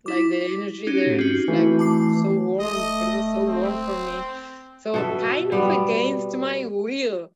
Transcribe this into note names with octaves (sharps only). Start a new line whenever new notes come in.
E4 D6
C#4 D#4 G4
C4 F#4
E3 A3
A5 D6 C7
D1 A3 D#5
C4
B2 A4 E5
G3 B3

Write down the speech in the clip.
like the energy there mm. it's like so warm. It was so warm for me. So kind of against my will